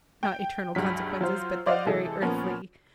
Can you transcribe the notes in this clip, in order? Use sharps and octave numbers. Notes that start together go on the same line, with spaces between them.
G5
C#2 G2 F#3 B6
F#3 F4 C5
C5 D5 D#5 F5 F#5
C3 E3 G#3 G#4 A4
A#2 F3 B3 C#4 A#4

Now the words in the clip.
not eternal consequences, but the very earthly